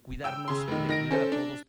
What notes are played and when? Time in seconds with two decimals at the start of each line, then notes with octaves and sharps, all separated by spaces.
0.24 G5 E6
0.48 C#3 C6
0.68 F1 D#3
0.89 D#3 A#6 D7
1.11 C#4 A4 C5
1.32 D4